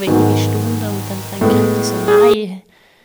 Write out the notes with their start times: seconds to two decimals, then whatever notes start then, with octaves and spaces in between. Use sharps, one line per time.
0.07 G#2 D#3 F#3 B3 F#4
1.41 A2 G#3 B3
2.08 G#4